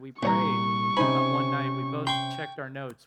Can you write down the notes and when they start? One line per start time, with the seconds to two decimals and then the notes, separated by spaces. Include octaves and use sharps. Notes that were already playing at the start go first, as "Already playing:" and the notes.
0.23 C2 A#2 C#5 A#5 C#6
0.97 C3 C#4 D#4 C5 G#5 B5
2.07 G5 C6 C#6